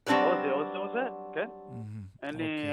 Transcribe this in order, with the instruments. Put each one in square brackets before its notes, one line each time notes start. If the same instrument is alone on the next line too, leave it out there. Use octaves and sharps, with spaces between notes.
[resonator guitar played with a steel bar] F#3 G3 C4 D4 G4 B4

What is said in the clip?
או זה או זה או זה, כן. אין, לי, אוקיי.